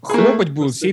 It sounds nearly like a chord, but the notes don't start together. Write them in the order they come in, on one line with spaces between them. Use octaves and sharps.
G#4 A#3 A3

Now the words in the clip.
Хлопать будут всей